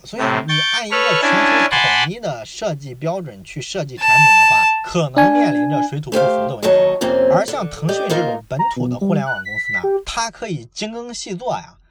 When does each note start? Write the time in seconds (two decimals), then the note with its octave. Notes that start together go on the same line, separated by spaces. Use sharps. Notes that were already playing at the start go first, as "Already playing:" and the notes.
0.18 A2 C3
0.49 G5 C#6 G6 A6
0.91 A4 B4 C#5 C#6 F6
1.22 C#4 D4 E4 G#5 A5
1.71 F#5 G#5 A5 B5 C6 D6
4.01 A5
5.17 D4 G#5
6.12 A3 G4 C5 F5
6.62 D#2 D#3 F#3 C#5 D#5 A5
7.01 F2 C3 A#3 C4 C#4
7.48 D3
7.89 G4 D5 D#5
8.10 A#3 D#4 F4 A#4
8.59 A#5
8.76 B2
9.01 G3
9.26 F#6
9.45 B6
9.83 G4